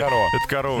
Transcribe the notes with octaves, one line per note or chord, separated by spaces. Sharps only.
A#5